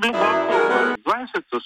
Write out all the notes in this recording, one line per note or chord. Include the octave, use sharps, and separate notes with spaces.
F#2 E3 E4 G#4 D5 E5
G3 G#3 F#4 A#4
B3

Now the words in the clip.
globoko v 20.